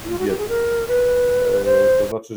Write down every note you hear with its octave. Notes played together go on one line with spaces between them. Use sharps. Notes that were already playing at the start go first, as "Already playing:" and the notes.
E4
F4
F#4
G4
G#4
A#4
B4
C5